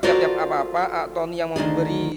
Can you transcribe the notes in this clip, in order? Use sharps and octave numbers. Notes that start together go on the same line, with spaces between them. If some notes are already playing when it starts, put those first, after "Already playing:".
F4 F#4 A4 A#4 C5 D5
D2 D#3 D4 G#4